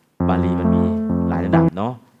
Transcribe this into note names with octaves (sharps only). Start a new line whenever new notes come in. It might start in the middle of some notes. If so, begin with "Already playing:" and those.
F2
A3
F2
E3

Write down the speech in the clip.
บาลีมันมีหลายระดับเนาะ